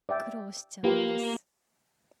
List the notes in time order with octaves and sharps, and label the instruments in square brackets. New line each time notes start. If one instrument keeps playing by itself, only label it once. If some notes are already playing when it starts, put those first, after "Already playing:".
[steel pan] D5 E5 G5
[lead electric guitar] A#3 [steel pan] F4 G4 B4